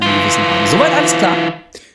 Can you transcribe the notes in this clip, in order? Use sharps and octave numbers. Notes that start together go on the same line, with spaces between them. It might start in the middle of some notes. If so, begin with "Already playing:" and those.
E3 F4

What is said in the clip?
einem gewissen Rahmen. Soweit alles klar?